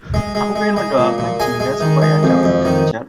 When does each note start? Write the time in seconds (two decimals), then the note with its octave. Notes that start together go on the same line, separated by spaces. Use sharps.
0.14 G#3
0.35 G#3
0.55 G#3
0.77 G#3
0.98 A#2
1.18 A#2
1.40 G#3 G#5
1.60 G#3
1.81 D#3
2.02 G#3
2.23 F2
2.43 F2
2.65 D#3